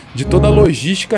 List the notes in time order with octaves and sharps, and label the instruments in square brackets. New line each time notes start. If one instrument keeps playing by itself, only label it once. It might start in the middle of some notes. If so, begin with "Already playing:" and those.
[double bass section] C#2 C3 E3 G#3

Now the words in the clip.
de toda a logística